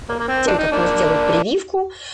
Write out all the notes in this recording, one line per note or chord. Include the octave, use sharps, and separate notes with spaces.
A#3
A#3
C4
D4
D#4
A#3 D4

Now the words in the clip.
тем, как ему сделают прививку.